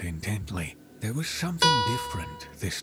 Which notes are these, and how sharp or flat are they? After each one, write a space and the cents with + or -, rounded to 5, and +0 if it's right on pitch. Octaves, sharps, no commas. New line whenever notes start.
B4 -25